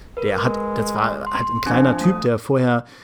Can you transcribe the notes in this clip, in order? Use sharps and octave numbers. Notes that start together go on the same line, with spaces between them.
A#4 B4
G#3
C6
F3 C4 D4 G#5
A3 D#6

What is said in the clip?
der hat, das war halt ein kleiner Typ, der vorher